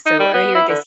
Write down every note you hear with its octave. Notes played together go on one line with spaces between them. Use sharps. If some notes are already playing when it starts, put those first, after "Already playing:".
D#4
G3
B3
E4
D3